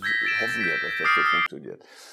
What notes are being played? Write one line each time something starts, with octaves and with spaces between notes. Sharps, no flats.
E6 G6 G#6 A#6 B6
A6 D7 E7
G6 B6
D6 D#6 F6 A6 C7 D7
D#6 E6